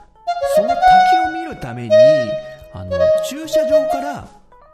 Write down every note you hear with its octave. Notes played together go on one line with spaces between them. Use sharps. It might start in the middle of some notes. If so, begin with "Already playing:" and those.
F5
C#5
D#5
F5
F#5
D#5
C#5
D#5
D#5
D#5
F5